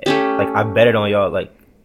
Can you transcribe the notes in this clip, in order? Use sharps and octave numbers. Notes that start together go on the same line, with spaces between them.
A3 C#4 G4